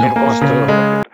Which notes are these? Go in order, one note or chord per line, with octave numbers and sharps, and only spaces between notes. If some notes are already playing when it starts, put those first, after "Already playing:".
Already playing: G#5
A#3
C#3
G#3